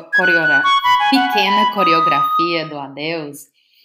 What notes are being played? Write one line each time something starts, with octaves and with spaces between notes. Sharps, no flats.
G#6
F#6
F#6
C#6
B5
G#5
F#5
G#5
B5
D#6